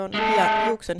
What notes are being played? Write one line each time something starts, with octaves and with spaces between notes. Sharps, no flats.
G#3 A4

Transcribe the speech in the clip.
on hia, hiuksen